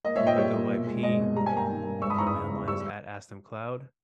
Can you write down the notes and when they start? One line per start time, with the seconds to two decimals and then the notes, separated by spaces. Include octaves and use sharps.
0.04 A#3 D#5
0.16 C#5 E5
0.21 A#2
0.27 D#5 G5
0.38 G3 C#5
0.54 A#2
0.71 B2
0.87 G#3
1.03 G#3 D#5
1.20 B2
1.36 G3 A#5
1.46 G#5
1.53 A#3 G5 A#5
1.69 D#3
1.85 G2
2.02 G#3 C#6 E6
2.10 B5 D#6
2.18 E2 A#5 C#6
2.27 B5 D#6
2.35 C#3
2.51 E2
2.68 G3 C#6 E6